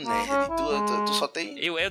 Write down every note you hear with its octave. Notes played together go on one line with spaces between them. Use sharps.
A#3
C#4
E4
G#3